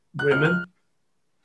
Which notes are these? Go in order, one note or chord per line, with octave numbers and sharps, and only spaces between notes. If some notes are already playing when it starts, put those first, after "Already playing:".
F#6
C#2 F6
F6